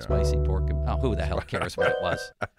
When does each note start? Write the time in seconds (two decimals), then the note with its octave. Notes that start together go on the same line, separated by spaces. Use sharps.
0.09 C#2 D3 F#4 B4 E5
1.78 B4 C5 D5 D#5 F#5 G6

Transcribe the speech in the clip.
Spicy pork and oh, who the hell cares what it was?